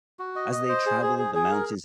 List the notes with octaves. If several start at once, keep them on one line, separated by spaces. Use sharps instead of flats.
F#4
D#5
D#5
C5
G#4
G#4
G#4
G#4
A#4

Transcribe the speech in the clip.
As they travelled, the mountains